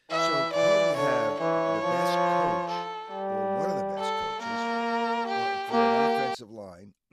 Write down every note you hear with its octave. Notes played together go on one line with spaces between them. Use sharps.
E3 E5
E3 D5
D3 C#5
E3 C#5
F3
A4
G3
A4
A#3 A#4
G4
A#3 G4